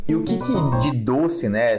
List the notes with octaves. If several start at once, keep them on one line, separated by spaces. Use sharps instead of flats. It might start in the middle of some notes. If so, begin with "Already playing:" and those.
A3
C#3 F#3
B2 B4 D5 D6
D1 C#3 E3 D#5 A#5 C6
A#1 F#2 A2 C4 C5 C#5